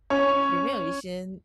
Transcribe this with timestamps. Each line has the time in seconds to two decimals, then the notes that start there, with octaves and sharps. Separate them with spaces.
0.10 C#4 C#5